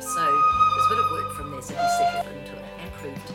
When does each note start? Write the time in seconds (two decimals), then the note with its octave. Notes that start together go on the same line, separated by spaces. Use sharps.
0.11 D#6
1.76 F5